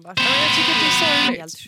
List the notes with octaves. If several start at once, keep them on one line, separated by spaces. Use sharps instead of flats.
B3 C5